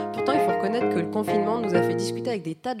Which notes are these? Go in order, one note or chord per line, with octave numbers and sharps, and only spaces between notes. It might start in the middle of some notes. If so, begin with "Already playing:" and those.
Already playing: G#2 D#4 F4
G#4
F4
F3 G#3 G#4
A#4
G#2 C5
F3 G#3
G#4
A#2 A#4